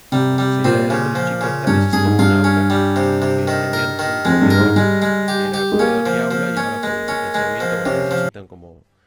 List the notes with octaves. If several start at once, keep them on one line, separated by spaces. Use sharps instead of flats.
C3 G3
G3
A#2 C4
C#3
F3
C#3
G2 C#4
G2 G#4
G#2
G2 F4
C#4
G3
C3
C3
D#3
A#4
D#3
F2 G#3
G2
A#4
G#2
G3 G#3
G#3
G4
G4
G#3
A#3 C#4
F3
F3
C#4
G#3
C#4
G#3
F3
C3 C#4
F3